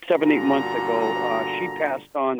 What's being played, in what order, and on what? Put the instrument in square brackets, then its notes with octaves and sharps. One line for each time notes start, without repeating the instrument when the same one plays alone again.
[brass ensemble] G1 A#2 D3 F#4 A#5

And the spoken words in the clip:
seven, eight months ago. Uh, she passed on